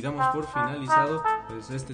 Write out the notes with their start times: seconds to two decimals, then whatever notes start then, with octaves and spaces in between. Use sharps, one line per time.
0.19 C4
0.55 D4
0.90 D#4
1.25 A4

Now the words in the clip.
damos por finalizado pues este